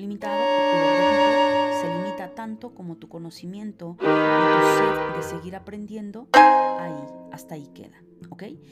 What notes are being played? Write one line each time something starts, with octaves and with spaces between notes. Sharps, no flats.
D4 C#5 A#5
D#3 G4 B4
C4 D#4 C5 G#5